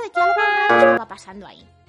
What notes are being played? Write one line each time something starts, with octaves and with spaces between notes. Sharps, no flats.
F5
G#4
A#2
C#5